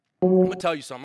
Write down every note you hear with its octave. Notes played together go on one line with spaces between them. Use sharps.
F#3